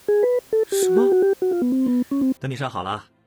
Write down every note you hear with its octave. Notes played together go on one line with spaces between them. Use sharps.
G#4
B4
A4
G4
F#4
G4
F#4
G4
F#4
F4
B3
C4
B3
C#4
C4